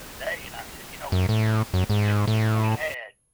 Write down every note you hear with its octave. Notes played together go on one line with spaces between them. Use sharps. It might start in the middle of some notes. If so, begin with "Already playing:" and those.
F#2
A2
F#2
G#2
A2